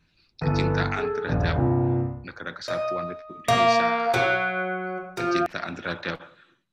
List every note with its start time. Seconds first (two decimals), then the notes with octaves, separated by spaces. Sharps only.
0.41 G1 E4 A4 B4 D#7
0.97 G#4 A4
1.26 D#1 A#1 G2
1.53 C2 G2 A#2
2.68 D#5
3.48 A#3
4.14 F#3
5.17 F3